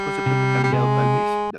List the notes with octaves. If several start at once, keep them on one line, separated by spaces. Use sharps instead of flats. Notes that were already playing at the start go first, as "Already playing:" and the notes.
Already playing: G3
C3
G3
C3 G#3